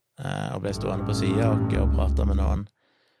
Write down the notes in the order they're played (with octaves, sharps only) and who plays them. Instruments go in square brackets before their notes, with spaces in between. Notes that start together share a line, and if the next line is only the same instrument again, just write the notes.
[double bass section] A1 G2
[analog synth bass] C#2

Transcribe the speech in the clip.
eh, og ble stående på sida av oss og prate med noen